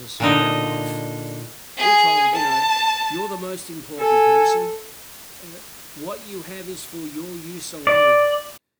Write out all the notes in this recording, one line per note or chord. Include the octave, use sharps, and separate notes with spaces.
A#2 D3 D#4
G#4
A5
A4 G#5
D5